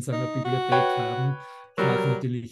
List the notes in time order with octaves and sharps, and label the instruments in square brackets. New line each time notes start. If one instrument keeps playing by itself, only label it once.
[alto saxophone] D#4
F#4
[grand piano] B4 C#5 G5
[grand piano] F#3 G3 [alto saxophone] A#4